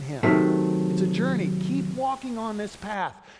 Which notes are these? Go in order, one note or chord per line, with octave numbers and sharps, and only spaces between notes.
C3 D#3 F#3 A3